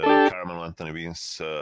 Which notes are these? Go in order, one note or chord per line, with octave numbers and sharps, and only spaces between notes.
D4 G4 A4